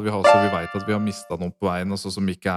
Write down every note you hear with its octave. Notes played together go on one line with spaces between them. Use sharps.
D5 F5 A5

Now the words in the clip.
Vi, har også, vi vet at vi har mista noen på veien også, som ikke